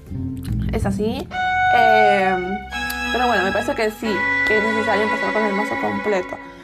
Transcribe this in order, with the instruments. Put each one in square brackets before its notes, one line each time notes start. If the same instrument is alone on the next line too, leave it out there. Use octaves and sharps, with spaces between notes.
[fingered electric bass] F#2 C3
A#1 E2 G#2
E1 F2 B2 G3
[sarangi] F#5
[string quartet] B3 G#5 E6 G#6
[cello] C#4 B4